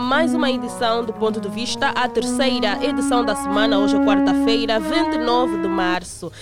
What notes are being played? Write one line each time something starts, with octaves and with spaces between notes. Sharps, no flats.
B3
F#3
G#3
A#3
B3
C#4
C#4
D#4
E4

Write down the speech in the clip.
mais uma edição do Ponto de Vista, a terceira edição da semana, hoje é quarta-feira, 29 de março.